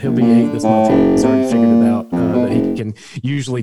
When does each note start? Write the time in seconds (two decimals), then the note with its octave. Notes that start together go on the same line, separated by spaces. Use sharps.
0.04 A#1
0.20 A#2
0.41 D3
0.63 A2
0.89 F#1
1.22 C3
1.50 A#2
2.12 F2
2.33 B2
2.48 F#1